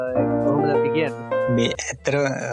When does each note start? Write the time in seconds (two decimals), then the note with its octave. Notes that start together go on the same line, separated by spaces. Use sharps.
0.15 A#2 A#3 D4
0.30 D4
0.44 D4
0.59 G4
0.74 A#4
1.31 C5